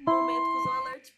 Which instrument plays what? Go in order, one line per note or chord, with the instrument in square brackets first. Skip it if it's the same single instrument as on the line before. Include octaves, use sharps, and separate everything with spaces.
[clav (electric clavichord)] E4 [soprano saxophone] C6